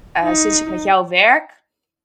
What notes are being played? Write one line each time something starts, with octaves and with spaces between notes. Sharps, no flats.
D#4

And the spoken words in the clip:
uh, sinds ik met jou werk,